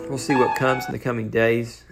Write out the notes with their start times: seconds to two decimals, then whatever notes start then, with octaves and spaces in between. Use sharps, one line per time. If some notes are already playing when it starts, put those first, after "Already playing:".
Already playing: A2 E3 B3
0.30 G#5
0.36 A5
0.51 G#5
0.68 F#5